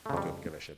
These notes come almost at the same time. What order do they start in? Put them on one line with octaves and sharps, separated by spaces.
A3 C#3 F2 G3